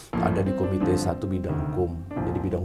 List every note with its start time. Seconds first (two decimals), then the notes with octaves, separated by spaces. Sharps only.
0.13 A#1 A2 F3 A#3
0.46 C4
0.63 D4
0.80 A1 G2 D3 F3 C4
1.49 D2 C3 D#3
2.11 D4
2.16 C2 A#2 F3 C4